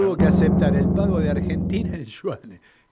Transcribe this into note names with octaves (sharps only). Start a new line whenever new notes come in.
F#1 D2 F3 G3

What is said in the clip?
Y tuvo que aceptar el pago de Argentina en yuanes.